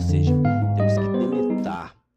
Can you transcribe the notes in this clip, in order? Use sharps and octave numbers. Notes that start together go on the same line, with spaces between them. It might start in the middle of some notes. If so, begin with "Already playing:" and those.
Already playing: F2
D3
B3
G#2 F5
G#2
G3 D#5
G3 D5
B3 C5
B3 G#4
G3 D#4